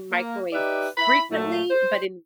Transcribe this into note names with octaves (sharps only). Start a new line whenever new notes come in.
A#3
D#4 G4 B4 D5 E5
E4 B5
A#2 F#3 A3
C5